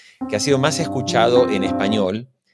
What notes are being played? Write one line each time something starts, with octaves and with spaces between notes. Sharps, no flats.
C4
G2
G2
F3
C4
G2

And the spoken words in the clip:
que ha sido más escuchado en español,